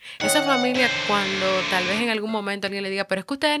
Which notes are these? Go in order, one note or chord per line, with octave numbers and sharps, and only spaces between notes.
D#3 C#4 D#5 F#5
D3 C5
F5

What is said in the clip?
Esa familia cuando tal vez en algún momento alguien le diga, pero es que ustedes